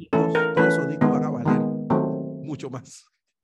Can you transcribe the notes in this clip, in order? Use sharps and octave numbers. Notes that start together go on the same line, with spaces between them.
E3 A3 C#4 A4
A#4
E3 A3 C#4 B4
D#3 G#3 B3
D#3 G#3 B3
D#3 F#3 A3 C4